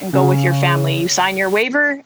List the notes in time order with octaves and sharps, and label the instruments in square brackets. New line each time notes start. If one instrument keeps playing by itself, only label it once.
[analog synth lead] C#3